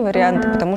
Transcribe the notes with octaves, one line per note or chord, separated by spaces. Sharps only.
B3
A3